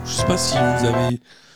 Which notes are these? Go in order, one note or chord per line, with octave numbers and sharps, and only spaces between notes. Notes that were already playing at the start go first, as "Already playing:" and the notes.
Already playing: E1
E1 C5 E5
E5
B2 D5 F#5
C5 E5